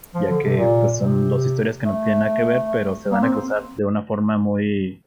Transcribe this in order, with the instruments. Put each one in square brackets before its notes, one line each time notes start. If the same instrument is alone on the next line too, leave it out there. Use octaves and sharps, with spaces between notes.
[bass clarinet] F3
D3
C3
A#2
C3
A3
A#3
C4